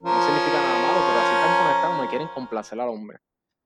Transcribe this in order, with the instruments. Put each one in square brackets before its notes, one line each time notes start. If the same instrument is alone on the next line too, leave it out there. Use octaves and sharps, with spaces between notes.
[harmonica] F3 C#4 A#4